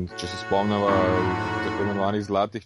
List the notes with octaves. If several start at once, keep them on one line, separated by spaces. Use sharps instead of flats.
A2 F#4
F2 G#2 C#6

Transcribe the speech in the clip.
če se spomnimo tako imenovanih zlatih